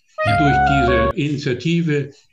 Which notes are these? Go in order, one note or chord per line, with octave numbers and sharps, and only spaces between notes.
D#5
C#2 C#3 F5
F#5
F5
C#5